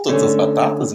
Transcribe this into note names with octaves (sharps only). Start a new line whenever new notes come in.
D3 A3 C#4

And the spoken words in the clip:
todas as batatas,